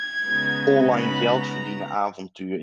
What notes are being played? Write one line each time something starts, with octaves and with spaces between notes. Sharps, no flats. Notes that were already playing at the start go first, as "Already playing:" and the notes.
Already playing: G#6
C#3 G#3 B3 D#4 F#4
B5
A#5